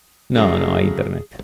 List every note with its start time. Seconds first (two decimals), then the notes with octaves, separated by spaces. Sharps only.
0.36 C#3 F#3 A3 G#4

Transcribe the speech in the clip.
No, no, hay internet.